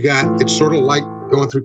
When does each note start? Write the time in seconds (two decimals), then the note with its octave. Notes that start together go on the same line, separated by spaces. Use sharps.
0.21 A2 E3 A3 F4
1.21 G4
1.31 A4